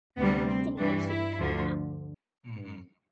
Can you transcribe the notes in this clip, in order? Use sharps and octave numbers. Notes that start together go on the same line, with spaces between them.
D2 C3 G3 B3
C4
G2 E3 G3 D4
E4
D2 D3 F3